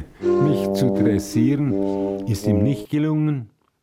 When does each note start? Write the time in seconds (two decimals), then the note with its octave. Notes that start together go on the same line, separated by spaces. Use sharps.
0.22 G2 F4
0.95 D#4
1.32 D#4
1.69 G2 D4
2.42 G#2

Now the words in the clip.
mich zu dressieren, ist ihm nicht gelungen.